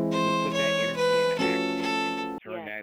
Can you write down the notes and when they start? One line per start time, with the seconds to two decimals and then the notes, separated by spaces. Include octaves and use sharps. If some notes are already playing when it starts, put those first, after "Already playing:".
Already playing: E3 G#3 C4 E4
0.12 C5
0.53 C#5
0.96 B4
1.39 F3 A3 C#4 F#4 A4 B4
1.81 A4